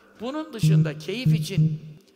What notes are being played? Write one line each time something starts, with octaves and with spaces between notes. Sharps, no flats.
D#3
D#3
D#3